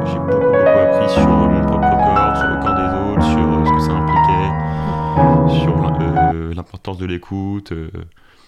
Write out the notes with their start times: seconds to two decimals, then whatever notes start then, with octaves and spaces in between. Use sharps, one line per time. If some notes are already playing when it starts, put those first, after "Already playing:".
Already playing: F#2 C#3 E3 A#3 C#5
0.28 B4
0.41 B4
0.53 C#5
0.66 D#5
1.16 C#2 C#3 E3 B3
1.83 F#5
1.99 G#5
2.16 E6
2.41 F#6
2.66 E6
3.16 D#2 D#3 A#3
3.66 B5
4.09 B5
4.16 A#5
5.16 D#2 C#3 E3 B3 G#5
6.16 F#5